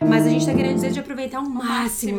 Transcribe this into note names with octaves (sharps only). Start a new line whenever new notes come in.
D#3 D#4 E4
G2 F3 A3